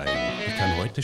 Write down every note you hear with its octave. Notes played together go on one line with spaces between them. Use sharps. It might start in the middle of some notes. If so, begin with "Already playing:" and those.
C#4 D#5
B3 E5
F#3
G#3
A3
B3 G#5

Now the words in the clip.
ein. Ich kann heute